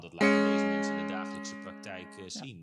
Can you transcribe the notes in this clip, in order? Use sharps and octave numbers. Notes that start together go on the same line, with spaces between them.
G#3 C#4 C#7